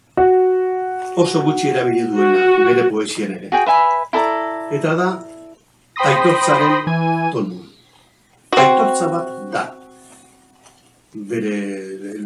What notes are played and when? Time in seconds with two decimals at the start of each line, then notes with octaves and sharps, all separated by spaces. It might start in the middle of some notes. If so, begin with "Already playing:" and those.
0.17 F#4
2.16 F#4
3.52 F#4 G#4 G5
3.66 B4 E5 G#5 B5
4.13 E4 A4 D5 A#5
5.96 C5 G5 B5 C6 D#6 A#6
6.87 E3 G#5 D#7
8.52 C4 F#4